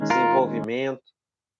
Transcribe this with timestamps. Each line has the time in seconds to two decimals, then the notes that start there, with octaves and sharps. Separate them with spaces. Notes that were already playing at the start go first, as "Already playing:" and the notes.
Already playing: D#3 G#3 C#4
0.10 F4 A#4